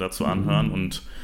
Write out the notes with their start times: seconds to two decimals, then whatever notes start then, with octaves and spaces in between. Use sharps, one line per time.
0.20 A3
0.28 F3
0.36 G2
0.44 D#3